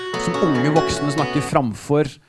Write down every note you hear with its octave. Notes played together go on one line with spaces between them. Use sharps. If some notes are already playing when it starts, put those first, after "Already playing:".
Already playing: F#4
F#3 A3 B3
A3 C#4 F#4
D#4
E3 A3 C#4
F#4
F#4
B3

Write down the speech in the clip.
som unge voksne snakker framfor